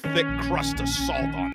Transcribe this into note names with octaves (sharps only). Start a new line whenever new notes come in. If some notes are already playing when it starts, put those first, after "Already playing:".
D#3 C#4
A#1
D#3
A#1
A#1
D#3